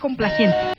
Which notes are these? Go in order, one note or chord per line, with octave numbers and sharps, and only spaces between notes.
G#2 F#3 A3 D#4 D#5
F#4 F#5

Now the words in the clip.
complaciente.